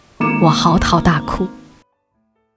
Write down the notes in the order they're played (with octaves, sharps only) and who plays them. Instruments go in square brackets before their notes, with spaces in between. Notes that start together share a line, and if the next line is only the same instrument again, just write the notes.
[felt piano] G#1 A#3 D6 C#7 E7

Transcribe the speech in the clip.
我嚎啕大哭。